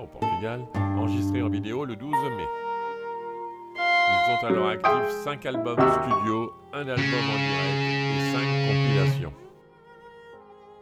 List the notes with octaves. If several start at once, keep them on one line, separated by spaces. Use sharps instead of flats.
A4
G2 D4
A#4 A#5
F4 C6
F#3
G#4 E5 G5 C6 D#6
E4
D#2 C3 F#4 C#6 E6
C#6
C#3 C#4